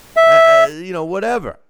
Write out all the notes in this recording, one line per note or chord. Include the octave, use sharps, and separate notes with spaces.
E5